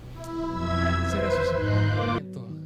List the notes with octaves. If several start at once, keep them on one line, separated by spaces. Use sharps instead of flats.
E4
F2 E5 E6 G#6
B4 C5
G#2 D#4 C6 F#6 G6
A#3 F4 D6